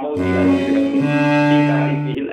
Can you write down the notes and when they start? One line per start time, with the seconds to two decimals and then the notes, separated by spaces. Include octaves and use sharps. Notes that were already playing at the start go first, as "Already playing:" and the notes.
0.17 F#2
0.48 C#4
0.98 D3